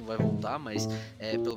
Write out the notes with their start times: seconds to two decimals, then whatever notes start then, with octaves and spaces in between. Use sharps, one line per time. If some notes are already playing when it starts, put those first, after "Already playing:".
0.18 G#2 C3 E3 A3
0.75 A2
1.32 A#2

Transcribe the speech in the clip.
não vai voltar, mas é, pelo